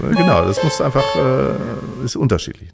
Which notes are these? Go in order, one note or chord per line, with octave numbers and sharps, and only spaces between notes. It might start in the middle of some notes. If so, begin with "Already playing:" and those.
C#5 G#5
A4 C5
A4 C#5
C5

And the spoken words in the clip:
genau, das muss einfach, äh, ist unterschiedlich.